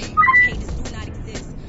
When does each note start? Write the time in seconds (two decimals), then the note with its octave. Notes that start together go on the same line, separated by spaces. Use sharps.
0.17 D#6
0.22 B6
0.27 C6
0.32 B6